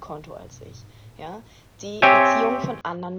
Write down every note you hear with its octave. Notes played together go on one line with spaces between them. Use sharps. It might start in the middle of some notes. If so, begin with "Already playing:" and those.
C4 G4 C#5 E5 G#5